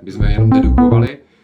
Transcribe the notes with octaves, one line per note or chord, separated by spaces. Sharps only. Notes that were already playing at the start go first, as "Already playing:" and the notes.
D1
A2
C4
B1
B3
A#2